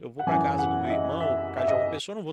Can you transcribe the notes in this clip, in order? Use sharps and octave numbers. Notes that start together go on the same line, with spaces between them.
F#5
F#2 E3 G#5
F#5
E5
D#5
E5
E5
D#5